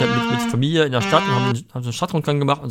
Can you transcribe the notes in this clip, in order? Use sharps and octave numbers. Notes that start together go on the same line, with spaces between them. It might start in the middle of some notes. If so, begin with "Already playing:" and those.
Already playing: A#3
G3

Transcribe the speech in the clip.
der, mit, mit Familie in der Stadt und haben, haben so einen Stadtrundgang gemacht und